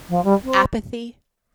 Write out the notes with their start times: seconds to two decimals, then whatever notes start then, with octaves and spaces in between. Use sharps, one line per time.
0.09 F3
0.24 G3
0.43 C4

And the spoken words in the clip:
apathy